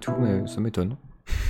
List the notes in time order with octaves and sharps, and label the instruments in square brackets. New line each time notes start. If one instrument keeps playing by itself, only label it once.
[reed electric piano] B2 E4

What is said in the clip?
tout, mais ça m'étonne.